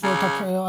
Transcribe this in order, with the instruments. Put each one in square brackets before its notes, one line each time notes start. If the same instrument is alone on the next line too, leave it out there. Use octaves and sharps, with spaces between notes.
[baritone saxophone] C#3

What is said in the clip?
voltak a